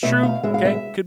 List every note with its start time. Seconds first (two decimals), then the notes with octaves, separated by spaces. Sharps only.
0.03 B2 A3 E5
0.23 F5
0.43 A2 G#3 E5
0.54 F5
0.65 E5